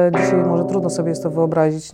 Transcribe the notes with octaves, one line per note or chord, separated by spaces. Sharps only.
G#2 C3 F#3 G3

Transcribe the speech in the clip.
Dzisiaj może trudno sobie jest to wyobrazić.